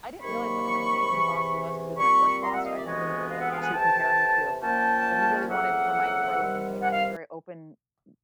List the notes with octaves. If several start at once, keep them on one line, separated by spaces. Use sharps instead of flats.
C3 D#3 F#3 A#3 B5 C#6
E2 C3 E3
A#2 G3 C4 B5 C#6
A#5 C6
E5 F#5
D#5 F5
D5 E5
D2 C3 E3 G#3 B3 C#5 D#5
D#5 F5
E5 F#5
F5 G5
A5
F#5 G#5
C3 E3 A3 G5 A5
A#2 F3 A#3 C#4 G5 A5
F2 C#3 F#3 A#3 E5 F#5
C3 D#3 G3
F#5
F5